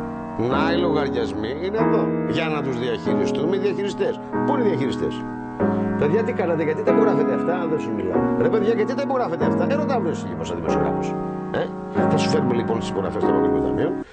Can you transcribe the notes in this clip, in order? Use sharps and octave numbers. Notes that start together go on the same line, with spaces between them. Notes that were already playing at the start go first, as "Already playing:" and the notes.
Already playing: F#2 D#3 A#3
E2 C#3 G#3 C#4
E3 A#3 D#4 G#4
B2 G#3 C#4
B2 G#3 D#4
G#2 F#3 C#4
C#3 G#3 B3 E4 G#4
B2 A#3 C#4 F#4
G#2 E3 A#3 C#4
D#3 F#3 C#4 G#4
G#2 D#3 F#3 C#4
C#3 G#3 D#4 F#4